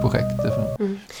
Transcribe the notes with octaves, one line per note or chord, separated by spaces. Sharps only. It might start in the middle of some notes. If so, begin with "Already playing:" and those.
Already playing: B1 B2 G3 D#5
D#5
D5
C#5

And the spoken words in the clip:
projekt. Mm.